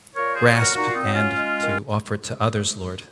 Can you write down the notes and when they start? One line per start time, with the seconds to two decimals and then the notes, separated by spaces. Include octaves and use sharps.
0.15 A#2 A#4 C#5
0.35 G#4 C5
0.46 F#3
0.51 G#4
0.55 F#4 A#4
0.74 A#2 D#4 F#4
0.88 F4
0.94 C4 D#4
1.04 F#3
1.14 C#4 F4
1.33 G#3
1.63 D#3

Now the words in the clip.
grasp and to offer it to others, Lord.